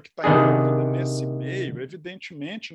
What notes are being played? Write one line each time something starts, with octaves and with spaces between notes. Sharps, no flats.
C3 D#3 B3 D4 G#4